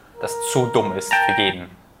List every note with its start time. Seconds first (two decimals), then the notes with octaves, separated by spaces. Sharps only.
0.16 A#4
1.11 G5 A5 A#5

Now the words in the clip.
das zu dumm ist für jeden.